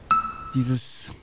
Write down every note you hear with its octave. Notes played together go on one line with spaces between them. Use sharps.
E6